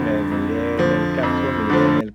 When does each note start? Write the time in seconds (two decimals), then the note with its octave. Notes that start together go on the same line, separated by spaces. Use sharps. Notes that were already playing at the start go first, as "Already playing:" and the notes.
Already playing: F2 D3 F3
0.31 F2
0.77 D3 F3
1.23 F2
1.70 D3 F3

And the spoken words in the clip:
me miré en el casco, miré en el